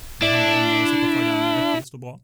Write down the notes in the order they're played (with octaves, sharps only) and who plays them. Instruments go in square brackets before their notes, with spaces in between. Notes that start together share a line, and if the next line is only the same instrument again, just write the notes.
[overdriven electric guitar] D4 [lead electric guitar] E4